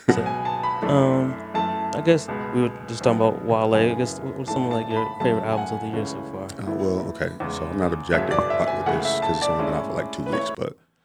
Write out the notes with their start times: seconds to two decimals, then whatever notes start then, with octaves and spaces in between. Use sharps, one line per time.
0.08 C#2 B2 F#3 F#5
0.26 G#5
0.45 A5
0.63 B5
0.82 F#2 E3 A3 D4
1.54 F#2 E3 A3 A5
2.28 C#2 B2 G#3
3.01 B1 B2 F#3
3.74 F#1 F#2 C#3 E3 B3 G#5
4.47 A1 G#2 E3 A3 D4 A5
4.71 A5
4.91 A5
4.96 B5
5.20 F#1 F#2 C#3 F#3 A3 A5
5.52 G#5
5.57 F#5
5.93 C#2 C#3 E3 A3 C#4
6.66 A2 E3 B3 E4
7.40 E2 C#3 G#3
8.13 F#1 F#2 C#3 F#3 E5
8.31 D5
8.50 E5
8.67 G#5
8.86 C#2 C#3 E3 A3 E4 F#5
9.05 E5
9.22 A5
9.42 D5
9.59 A2 G#3 C#4 E4
10.26 B4
10.33 E3 A3 E4 C#5